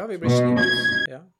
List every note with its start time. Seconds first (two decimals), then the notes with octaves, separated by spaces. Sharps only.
0.24 B2
0.59 G#6